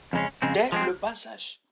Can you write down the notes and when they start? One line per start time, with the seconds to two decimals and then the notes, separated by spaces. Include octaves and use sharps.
0.13 F2 C#3 G#3 C#4
0.42 F2 C#3 G#3 C4
0.72 F3 G#3 C4